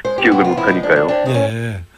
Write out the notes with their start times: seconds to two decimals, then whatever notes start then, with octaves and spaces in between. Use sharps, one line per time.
0.05 G#3 C5
0.18 G4
0.23 B3
0.32 F#4
0.40 C3 F4
0.57 F3 E4
0.70 G#3 D#4
0.83 D4
0.92 B3
0.96 D4
1.08 C4 D4
1.26 D#3 D#4
1.34 C#4